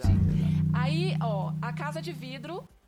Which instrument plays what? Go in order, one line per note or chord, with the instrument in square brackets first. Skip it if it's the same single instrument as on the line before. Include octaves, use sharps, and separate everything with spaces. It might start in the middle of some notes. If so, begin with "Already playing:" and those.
[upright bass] F#2 D#3